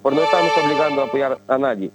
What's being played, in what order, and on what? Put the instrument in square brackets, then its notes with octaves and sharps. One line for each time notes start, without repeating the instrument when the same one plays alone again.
[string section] A4 D5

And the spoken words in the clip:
Pues no estamos obligando a apoyar a nadie.